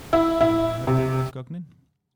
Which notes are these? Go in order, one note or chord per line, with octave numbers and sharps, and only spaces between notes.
E4
E4
C3